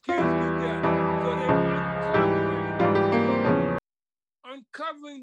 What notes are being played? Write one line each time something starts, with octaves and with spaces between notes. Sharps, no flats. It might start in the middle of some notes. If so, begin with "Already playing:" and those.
F4
E2 E3 G3 E4
F2 E3 G3 E4
C#2 C#3 F3
G#2 E3 G3 G4
G#2 E3 G3 F4
G4
A#3
C4
E2 C#3 F3 C#4